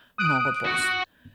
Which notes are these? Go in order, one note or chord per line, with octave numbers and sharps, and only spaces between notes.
D#6 F#6 D7
F#4 F#5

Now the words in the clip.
mnogo posla.